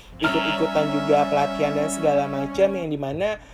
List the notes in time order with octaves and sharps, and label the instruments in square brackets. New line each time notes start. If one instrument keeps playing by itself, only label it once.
[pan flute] G3 [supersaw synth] C#4 [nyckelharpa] E5 [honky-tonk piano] A#5 F6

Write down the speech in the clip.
Ikut-ikutan juga pelatihan dan segala macam yang di mana